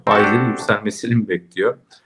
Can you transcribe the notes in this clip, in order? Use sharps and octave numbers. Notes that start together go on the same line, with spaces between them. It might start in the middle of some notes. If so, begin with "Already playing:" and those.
C4 D4 F#4 G4 A4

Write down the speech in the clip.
Faizlerin yükselmesini mi bekliyor?